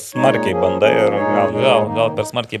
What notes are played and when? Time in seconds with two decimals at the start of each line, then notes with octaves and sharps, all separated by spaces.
0.14 A#2 G#3 D#4 C#5
0.48 F3 A#3 C#4 G#4
0.82 F3 A#3 C#4 G#4
1.15 A#2 G#3 D#4 G#4 C#5
1.49 A#2 G#3 D#4 G#4 C#5
1.84 D#3 A#3 D#4
2.16 D#4